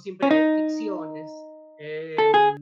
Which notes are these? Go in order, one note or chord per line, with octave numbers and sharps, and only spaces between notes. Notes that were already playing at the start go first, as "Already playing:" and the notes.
C#4
D#4
A4
G#4